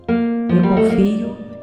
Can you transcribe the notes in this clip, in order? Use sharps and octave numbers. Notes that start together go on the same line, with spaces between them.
A#3
F3
G3
A3
A#3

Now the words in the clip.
Eu confio